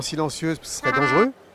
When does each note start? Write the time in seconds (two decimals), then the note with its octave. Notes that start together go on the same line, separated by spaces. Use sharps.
0.84 D4
0.92 C4
1.00 D4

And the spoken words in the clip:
silencieuses, parce que ce serait dangereux,